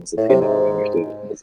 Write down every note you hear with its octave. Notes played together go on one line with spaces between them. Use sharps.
A2
C3
G#2